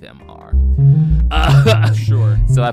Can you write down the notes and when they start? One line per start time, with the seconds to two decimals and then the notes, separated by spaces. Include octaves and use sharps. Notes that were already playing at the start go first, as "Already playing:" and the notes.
0.53 C2
0.78 C#3
0.93 D#3
1.10 A#1
1.36 A#1
1.48 C#3
1.66 A2
2.07 A2
2.37 F1
2.49 C3